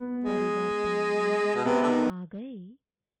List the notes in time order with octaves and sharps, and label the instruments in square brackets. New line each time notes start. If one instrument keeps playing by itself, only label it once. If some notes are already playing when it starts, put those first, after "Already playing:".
Already playing: [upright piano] B3
[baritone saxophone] G#3
B2
[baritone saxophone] C3 [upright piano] B3
[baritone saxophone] D3
D#3